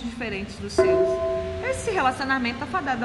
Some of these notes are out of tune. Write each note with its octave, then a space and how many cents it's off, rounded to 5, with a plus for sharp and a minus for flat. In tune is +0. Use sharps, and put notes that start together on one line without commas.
F#4 +35 E5 +5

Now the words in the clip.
diferentes dos seus esse relacionamento está fadado